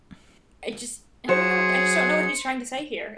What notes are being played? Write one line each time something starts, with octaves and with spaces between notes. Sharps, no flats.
F#3 G#4 C5 C#7